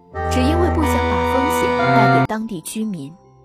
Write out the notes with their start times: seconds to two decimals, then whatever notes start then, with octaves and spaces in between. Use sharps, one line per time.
0.14 E2 G4 A4 D#5
0.82 B3 F#5 A#5 D6
1.79 C3 F5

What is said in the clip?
只因为不想把风险带给当地居民，